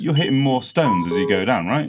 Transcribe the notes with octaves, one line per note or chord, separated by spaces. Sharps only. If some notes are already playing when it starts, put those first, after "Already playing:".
F#7
B5
G#4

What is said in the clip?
You're hitting more stones as you go down, right?